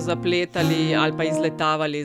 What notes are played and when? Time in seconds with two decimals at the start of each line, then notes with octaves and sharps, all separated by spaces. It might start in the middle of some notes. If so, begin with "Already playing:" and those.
Already playing: A#2 C4 F4
0.58 D#3 A#3 C#4 F4
0.90 D#4
1.23 D#4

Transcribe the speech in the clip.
zapletali ali pa izletavali